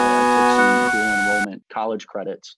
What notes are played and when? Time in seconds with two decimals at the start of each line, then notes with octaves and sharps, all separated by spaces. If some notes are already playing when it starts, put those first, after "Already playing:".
Already playing: B3 F#4 G#5
0.58 F#5